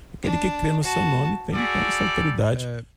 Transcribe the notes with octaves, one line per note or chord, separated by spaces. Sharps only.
D4
F#4 A5
G3 F#4 G#4 A4 D5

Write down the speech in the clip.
Aquele que crê no seu nome tem então essa autoridade é...